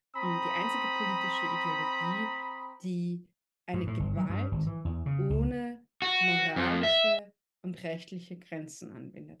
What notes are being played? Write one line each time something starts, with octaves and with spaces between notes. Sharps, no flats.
C4 A#5 B5 D#6
G#2
A2
G1
F#3
G2
G#1
E3
E2
C#3
C#2
F#4
F2
E5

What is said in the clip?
die einzige politische Ideologie, die eine Gewalt ohne moralische und rechtliche Grenzen anwendet.